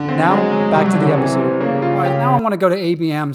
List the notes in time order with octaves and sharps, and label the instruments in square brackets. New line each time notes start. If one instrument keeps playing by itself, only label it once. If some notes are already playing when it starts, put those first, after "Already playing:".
Already playing: [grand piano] D3
C4
[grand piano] F#3 [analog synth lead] G#3
[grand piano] F#3
[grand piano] C3 [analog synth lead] G3
[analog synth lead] F#3
[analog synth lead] D3 [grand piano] F#3
[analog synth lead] C#3
[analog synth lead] C3 [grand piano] E3
[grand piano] G3
[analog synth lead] C#3 [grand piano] A#3
[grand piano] F4
G4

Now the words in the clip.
Now, back to the episode. All right, now I want to go to ABM.